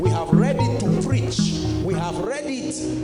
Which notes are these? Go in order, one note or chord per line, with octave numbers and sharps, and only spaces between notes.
A2 A4
E3 G#3
A2 A#4
E3 G#3
A2
E3 G#3
A2
E3 G#3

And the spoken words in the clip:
We have read it to preach. We have read it